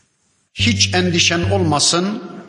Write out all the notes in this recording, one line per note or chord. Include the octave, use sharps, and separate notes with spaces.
G2
G2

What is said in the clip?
Hiç endişen olmasın.